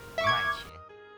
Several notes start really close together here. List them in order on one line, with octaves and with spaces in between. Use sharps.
E5 C#6 D6 G#6